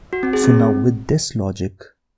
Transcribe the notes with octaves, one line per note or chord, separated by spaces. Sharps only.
F#4
C4
G#4
C4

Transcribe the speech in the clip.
So now with this logic,